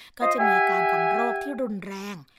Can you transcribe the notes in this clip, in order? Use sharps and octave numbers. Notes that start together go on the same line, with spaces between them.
F4 C5 D#5
G4 E5 F#5 G#5